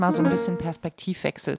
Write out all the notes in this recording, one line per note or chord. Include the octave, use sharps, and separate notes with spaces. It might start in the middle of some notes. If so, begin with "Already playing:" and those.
D#4
A#3
D#4
C#4
A#3